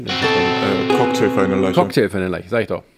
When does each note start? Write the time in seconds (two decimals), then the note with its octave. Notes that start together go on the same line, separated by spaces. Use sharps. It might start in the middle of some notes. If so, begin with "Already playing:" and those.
0.09 C4 F#4
0.22 B2 A4
0.90 B3 G#4